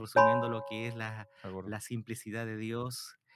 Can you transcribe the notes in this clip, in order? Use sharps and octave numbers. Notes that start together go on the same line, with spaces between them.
C#5 G#5 B5 C6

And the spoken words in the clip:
resumiendo lo que es la, la simplicidad de Dios